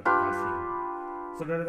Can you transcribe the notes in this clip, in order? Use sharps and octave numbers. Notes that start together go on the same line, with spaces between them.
D4 F4 G4 B4